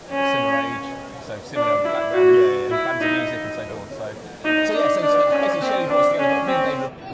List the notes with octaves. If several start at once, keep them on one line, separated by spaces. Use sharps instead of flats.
C#4
D4
E4
F#4
E4
D#4
D#4
D4
D4
C#4
C4
D4
C#4
C4